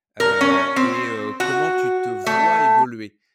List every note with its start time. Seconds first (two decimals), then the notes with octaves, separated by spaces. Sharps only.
0.20 A#4
0.41 C#4
0.76 C4
1.40 F#4
2.26 A3